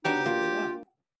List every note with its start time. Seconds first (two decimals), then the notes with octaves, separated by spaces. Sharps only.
0.05 B3 D4 D#4 F#4 G4
0.26 A#3 F4